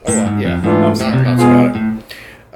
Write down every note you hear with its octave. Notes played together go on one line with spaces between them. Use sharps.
A2
G#2
F2
G#2 E3 A3 D4 F4 A4
A2
C3
B2
G#3 B3 F4 G#4
A2